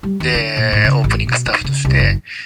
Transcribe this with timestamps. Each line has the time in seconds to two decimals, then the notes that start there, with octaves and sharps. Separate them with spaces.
0.03 G3
0.20 D#2
0.35 D3
0.57 A#2
0.73 A2
0.84 C#3
1.04 A1
1.27 B2
1.46 D#4
1.64 C#3
1.85 C2
1.99 F#1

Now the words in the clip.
でオープニングスタッフとして